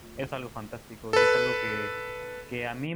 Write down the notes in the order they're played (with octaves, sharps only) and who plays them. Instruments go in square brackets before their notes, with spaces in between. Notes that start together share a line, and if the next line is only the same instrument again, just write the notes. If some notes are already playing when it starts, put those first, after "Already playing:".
[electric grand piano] A4 B4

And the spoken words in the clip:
es algo fantástico y es algo que, que a mí